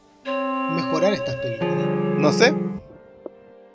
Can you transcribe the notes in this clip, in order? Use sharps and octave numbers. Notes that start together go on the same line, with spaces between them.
C4 C#5
D3 F3 G3 G#4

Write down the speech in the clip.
mejorar estas películas? No sé.